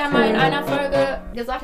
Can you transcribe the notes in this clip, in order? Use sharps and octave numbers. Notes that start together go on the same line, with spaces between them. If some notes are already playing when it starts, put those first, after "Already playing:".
F3 F#3 A#3 D#4
D#3
C3
C3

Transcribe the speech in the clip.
ja mal in cool. einer Folge gesagt,